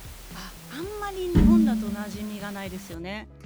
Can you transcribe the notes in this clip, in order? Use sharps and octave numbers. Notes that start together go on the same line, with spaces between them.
G3 A3